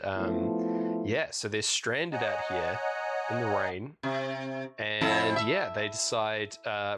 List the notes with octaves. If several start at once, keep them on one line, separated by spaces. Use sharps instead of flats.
F3 A3 B3 E4
C#5 D#5 F#5 G#5 A#5 F#6
C3
F2 E4 A4
E5